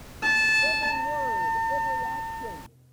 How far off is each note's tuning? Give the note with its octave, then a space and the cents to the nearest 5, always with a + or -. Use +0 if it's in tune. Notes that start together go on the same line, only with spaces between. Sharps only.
A5 -15
A5 +45